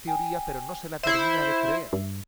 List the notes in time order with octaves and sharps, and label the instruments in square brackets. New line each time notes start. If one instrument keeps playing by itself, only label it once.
[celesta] G5 G#5
[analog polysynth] E4 C5 [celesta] E5 E6 C7
[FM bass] G2